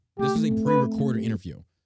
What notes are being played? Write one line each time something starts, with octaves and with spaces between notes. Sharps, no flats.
A3 G4
A3
C4
C4 B4
C4
A3
G4